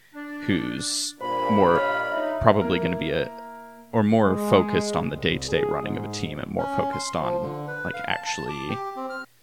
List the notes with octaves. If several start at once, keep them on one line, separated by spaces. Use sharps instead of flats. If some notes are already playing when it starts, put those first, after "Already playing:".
D4
G2 A#2 C5 B5
C#5 D#5 F6
D#4 E5
A#3 E4 A#4
G#3
C2
G#4
G#2
C#4
C6
F3
D3
B4
F5
A5
A5
D6
G4
C4
F6